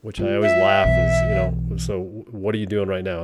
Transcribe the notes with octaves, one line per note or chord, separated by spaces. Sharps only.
G#3 F4
E5
B1 E3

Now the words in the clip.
which I always laugh is you know. So what are you doing right now?